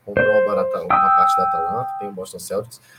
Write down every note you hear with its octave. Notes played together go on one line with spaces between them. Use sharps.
C5
G5 D#6 E6